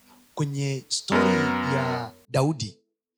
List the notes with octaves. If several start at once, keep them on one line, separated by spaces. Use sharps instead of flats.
F#2 B3 A#4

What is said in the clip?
kwenye stori ya daudi